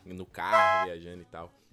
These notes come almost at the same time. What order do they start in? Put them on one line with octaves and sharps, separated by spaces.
E5 C6 G#5